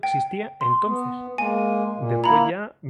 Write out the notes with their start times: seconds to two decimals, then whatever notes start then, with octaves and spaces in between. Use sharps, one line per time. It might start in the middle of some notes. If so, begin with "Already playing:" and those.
0.03 G5
0.61 C6
0.86 B3
1.38 G#3 A#3 G#5
1.97 A#2
2.24 A#3 E4 A#5 B5